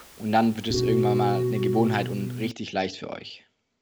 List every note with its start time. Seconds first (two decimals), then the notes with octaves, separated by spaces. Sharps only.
0.70 B2 F#4